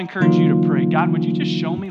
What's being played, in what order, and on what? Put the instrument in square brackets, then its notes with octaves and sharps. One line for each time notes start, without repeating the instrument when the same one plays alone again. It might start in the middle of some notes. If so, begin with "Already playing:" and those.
[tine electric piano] D3 E3 F#3 A#3 D#4 F4